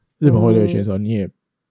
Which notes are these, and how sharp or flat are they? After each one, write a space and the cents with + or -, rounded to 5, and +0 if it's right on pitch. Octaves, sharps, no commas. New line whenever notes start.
F3 -15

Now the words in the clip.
日本火腿的选手，你也